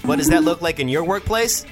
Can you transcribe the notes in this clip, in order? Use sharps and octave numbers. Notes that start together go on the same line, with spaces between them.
B3
C#4
D#4
E4
D#4